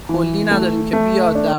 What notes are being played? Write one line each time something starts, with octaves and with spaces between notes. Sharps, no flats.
E3
A3
A3
D4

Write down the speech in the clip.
کلی نداریم که بیاد در